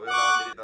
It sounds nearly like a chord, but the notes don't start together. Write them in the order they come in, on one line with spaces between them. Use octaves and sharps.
F#5 D6 C#6 F#6